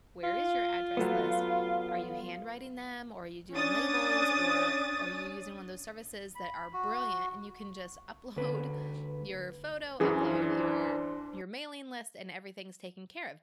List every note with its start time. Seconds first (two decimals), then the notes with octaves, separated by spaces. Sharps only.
0.23 F4
0.97 F#3 A3 B3
3.54 C#4 D4 D#6 A6
6.35 B5
6.73 F#4
8.36 D2 B4
10.00 F#2 E3 C#4 D4 G#4 B4 C5